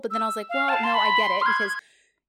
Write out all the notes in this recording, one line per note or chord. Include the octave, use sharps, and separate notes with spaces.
E6
F5
A5
C6
B5
C6
F6
G#6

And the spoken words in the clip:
But then I was like, well, no, I get it because,